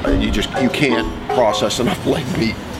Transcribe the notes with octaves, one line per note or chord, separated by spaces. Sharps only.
C#4 B4 D5
G4 C5 C#5 F#5 G5 F#6
B3 D#4 E4 G#4 A5 C#6
G#4 F#5 G5
C5 F#5 C6 C#6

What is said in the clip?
Uh, You just you can't process enough leg meat